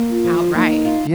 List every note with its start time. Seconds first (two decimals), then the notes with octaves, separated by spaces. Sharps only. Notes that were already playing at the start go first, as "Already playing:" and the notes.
Already playing: A#3
0.10 F4
0.24 F3
0.55 A#3 D#4
0.85 F4